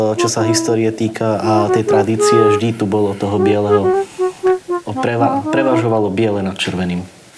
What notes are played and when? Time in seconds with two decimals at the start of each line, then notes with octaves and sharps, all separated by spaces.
0.17 F4
0.37 F4
0.42 E4
1.42 F4
1.49 E4
1.57 F4
1.67 F#4
1.87 G#4
1.92 G4
2.18 G#4
3.36 F#4
3.43 G4
3.68 G#4
3.83 F#4
3.93 G4
4.18 F#4
4.43 F#4
4.68 F4
4.94 C4
5.18 C#4
5.25 C4
5.33 C#4
5.43 D#4
5.52 E4
5.61 D#4
5.69 E4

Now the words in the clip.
čo sa histórie týka a tej tradície, vždy tu bolo toho bieleho. Preva, prevažovalo biele nad červeným.